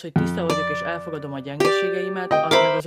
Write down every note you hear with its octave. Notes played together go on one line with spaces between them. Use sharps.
F2
D5
G4 D5
D#5 G5
A#4 C5 E5 B5 D6